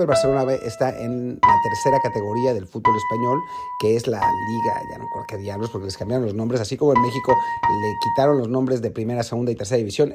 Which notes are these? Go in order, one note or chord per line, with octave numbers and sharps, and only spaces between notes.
E5
B5
A#5
B5
A#5
B5
A#5
A#5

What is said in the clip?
El Barcelona está en la tercera categoría del fútbol español, que es la Liga, ya no qué diablos, porque les cambiaron los nombres, así como en México le quitaron los nombres de primera, segunda y tercera división.